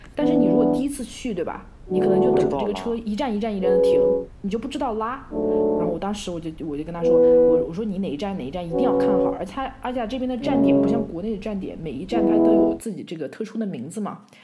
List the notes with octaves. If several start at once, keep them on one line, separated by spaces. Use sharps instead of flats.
E3 B3 D4
E2 D3 A3 D4 F#4
F#3 C#4 G#4 B4
G#2 F#3 A3 D4 A4
E3 B3 E4 B4
C#3 F#3 C#4 F#4 B4
F#2 C#3 G#3 C#4
E3 G#3 B3 E4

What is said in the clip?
但是你如果第一次去，对吧？你可能就等着这个车一站一站一站的停，你就不知道拉。然后我当时我就我就跟他说，我我说你哪一站哪一站一定要看好，而且而且这边的站点不像国内的站点，每一站它都有自己这个特殊的名字嘛。